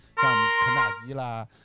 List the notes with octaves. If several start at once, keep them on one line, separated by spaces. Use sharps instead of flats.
A#4 C6